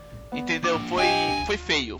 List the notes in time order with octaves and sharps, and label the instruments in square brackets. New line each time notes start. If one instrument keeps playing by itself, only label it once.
[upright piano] B3
[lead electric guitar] A#3 D4 [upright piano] D6
[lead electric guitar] D4 F5 [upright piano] G4 D#5 [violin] G#5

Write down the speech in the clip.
Entendeu? Foi, foi feio.